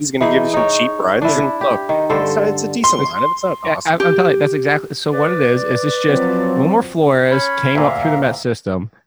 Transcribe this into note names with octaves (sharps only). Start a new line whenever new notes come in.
E3 D#4 G#4
D#4 C#5
D4 E4
G4
D#3
G2 D3 A4 C5
C6
G4
B4 D5
F3 F#3 C4
C#4 C#5 B5
D2 A#2 A#4 E5 F5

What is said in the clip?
He's going to give you some cheap runs, and look, so it's a decent lineup. It's not awesome. I, am telling you, that's exactly. So what it is is it's just Wilmer Flores came up through the Met system,